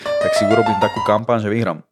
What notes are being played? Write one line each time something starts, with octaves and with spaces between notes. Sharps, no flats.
D5
D#5
E5
F5
A5
A#5
B5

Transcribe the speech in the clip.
tak si urobím takú kampaň, že vyhrám.